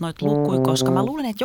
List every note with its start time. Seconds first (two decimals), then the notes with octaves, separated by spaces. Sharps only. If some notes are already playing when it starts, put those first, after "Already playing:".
0.22 D3
0.50 C3
0.79 C3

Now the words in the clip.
noita lukuja, koska mä luulen, että